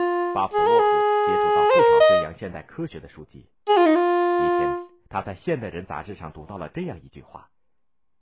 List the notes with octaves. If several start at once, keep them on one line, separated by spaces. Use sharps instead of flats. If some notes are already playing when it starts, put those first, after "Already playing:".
Already playing: F4
G#4
A#4
G#4
C5
A#4
D#5
G#4
F4
D#4
F4